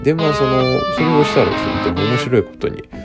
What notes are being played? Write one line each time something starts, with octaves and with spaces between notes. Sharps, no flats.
G#3
D5
B2
G#3 A4
C4 D#4
D3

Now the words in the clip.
でまあそのそれをしたらですねでも面白いことに